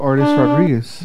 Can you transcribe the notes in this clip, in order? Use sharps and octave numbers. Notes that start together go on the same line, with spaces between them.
D4